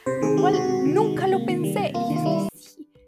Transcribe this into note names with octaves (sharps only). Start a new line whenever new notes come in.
C3 C5
D#3 G#4
G#3 G4
C3 F#4
C3
D#3
G#3
C3
A#3
D#3
G3
C3
A#3 F4
D#3
F4
G3 E4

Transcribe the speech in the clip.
lo cual nunca lo pensé. Y es que sí,